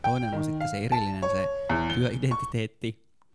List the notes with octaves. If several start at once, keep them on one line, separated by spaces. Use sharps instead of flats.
G5
D#3
F5
A5
C#5
E2
G7
C#6